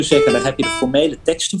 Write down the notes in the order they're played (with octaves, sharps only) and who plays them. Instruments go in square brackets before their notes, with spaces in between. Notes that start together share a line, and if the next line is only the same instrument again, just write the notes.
[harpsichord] A4
G4
E4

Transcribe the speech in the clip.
zeggen, daar heb je de formele teksten